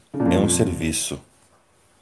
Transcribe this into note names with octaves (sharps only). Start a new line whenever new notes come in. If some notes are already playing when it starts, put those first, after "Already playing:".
C#3
A#2
F2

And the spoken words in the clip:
é um serviço.